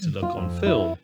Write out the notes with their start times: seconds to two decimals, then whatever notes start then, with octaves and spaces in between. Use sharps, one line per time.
0.22 F4
0.37 F2
0.66 E4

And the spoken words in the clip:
to look on film.